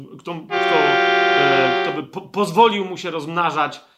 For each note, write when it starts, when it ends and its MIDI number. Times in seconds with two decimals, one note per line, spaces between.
0.52 1.98 54
0.52 1.98 65
0.52 1.98 67